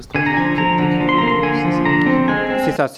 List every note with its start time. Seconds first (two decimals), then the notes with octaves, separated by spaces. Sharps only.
0.15 D3 G#5
0.26 A#5
0.37 F3 G#5
0.58 F3 A#5
0.79 D3
1.00 F3
1.09 C6
1.18 A#3 A#5
1.28 C6
1.43 D3 G#5
1.65 F3
1.85 D3 A#5
2.06 C4
2.28 G#3 G#5
2.50 C4